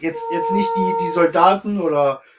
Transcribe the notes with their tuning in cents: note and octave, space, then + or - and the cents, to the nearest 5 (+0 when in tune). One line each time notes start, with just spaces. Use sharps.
A#4 -30